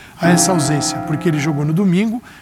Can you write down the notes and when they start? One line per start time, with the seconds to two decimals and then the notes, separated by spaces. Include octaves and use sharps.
0.24 A#1 C#3 E3 F3 A3 D#4